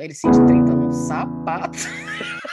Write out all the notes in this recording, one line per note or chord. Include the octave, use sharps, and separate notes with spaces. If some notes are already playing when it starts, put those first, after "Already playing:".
E2 C#3 G#3 B3 E4